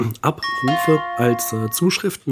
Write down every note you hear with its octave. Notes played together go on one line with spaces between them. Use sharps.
C#6 A#6
F4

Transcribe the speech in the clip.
Abrufe als äh, Zuschriften.